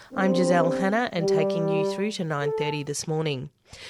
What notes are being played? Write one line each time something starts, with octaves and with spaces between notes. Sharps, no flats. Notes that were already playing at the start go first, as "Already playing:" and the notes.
D3 G3 B3 C4
G3
A4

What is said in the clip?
I'm Giselle Hanna and taking you through to 9.30 this morning.